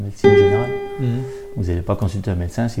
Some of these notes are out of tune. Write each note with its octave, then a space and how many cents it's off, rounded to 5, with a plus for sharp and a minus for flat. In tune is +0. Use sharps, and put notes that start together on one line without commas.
G4 +35